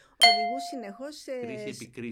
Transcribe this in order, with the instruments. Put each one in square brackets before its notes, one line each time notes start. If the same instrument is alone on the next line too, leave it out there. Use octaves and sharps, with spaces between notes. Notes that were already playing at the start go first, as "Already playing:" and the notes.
[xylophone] F5 G7